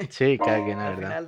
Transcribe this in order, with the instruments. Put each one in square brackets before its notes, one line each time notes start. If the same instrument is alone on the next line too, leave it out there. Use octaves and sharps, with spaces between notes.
[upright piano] D#4 C#5 D5 F5 A#5 C6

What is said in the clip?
Sí, cada quien, la Al verdad. final